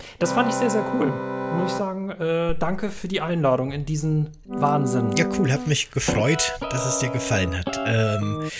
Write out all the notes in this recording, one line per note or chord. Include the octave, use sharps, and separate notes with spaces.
C3 G3 C4 B4
G3 B3
D3 F3 B3 C#4 D4
B4 E5 F#5
C#4 A#4 B4 D#5 E5
C#4 G4 E5 F5
E5
D#3 D6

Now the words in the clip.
das fand ich sehr, sehr cool. Muss ich sagen, äh, danke für die Einladung in diesen Wahnsinn. Ja, cool, hat mich gefreut, dass es dir gefallen hat. Ähm,